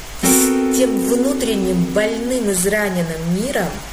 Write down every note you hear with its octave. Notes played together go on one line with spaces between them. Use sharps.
B3 C4 F#4 A4 A#4 G5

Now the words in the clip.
с тем внутренним больным, израненным миром